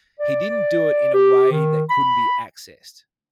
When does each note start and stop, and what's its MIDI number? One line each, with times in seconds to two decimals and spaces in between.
0.19 1.13 74
1.13 1.49 67
1.51 1.82 51
1.89 2.39 83